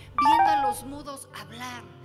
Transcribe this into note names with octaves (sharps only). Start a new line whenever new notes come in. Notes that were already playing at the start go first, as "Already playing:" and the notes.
D6
A5
A#5
G5
G#5